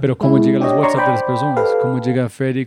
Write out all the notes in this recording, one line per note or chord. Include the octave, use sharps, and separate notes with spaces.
G#3 E4
D4 G4 C#5 D#5
C#5 D5 A#5 C6 C#6
C5 D5 G5 B5
G4 A4 B4 F5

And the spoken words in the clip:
Pero ¿cómo llega a los WhatsApp de las personas? ¿Cómo llega a Freddy?